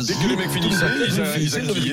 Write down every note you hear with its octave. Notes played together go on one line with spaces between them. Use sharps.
C#2
F#6 G6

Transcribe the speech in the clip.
que les mecs athlètes, ils avaient des enquillaient.